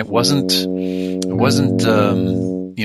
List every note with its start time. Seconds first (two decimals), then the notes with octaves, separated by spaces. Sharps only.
0.12 F#2
1.35 A2 A#3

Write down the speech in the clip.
it wasn't it wasn't um, you